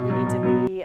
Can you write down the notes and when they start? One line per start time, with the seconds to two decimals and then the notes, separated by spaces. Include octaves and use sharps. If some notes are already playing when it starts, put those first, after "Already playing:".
Already playing: B2
0.10 F#3 B3
0.26 B2
0.43 F#3 B3